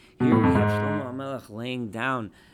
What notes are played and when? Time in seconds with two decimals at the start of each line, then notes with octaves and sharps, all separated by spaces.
0.20 B2
0.32 A2
0.43 F2
0.55 G#2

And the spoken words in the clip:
Here we have Shlomo HaMelech laying down